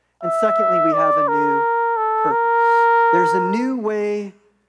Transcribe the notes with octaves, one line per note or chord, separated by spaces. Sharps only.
E5
D5
A#4
A4
A#4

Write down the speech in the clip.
And secondly, we have a new purpose. There's a new way